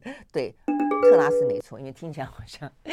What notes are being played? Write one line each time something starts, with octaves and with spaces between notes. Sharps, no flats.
D4
D4
G#4
B4